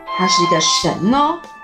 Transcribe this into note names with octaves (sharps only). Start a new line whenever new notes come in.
C6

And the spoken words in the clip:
他是一个神哦，